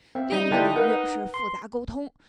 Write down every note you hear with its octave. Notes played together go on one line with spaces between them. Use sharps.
C4 E5 F5
G3 D#4
D3 D4 E4 F4 G4 D5
A#4 B4 F5 F#5
C6